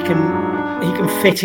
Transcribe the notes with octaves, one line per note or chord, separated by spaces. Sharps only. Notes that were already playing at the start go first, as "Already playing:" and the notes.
Already playing: F#2 D4 F4
F#3
G#2
D4
B3
G#3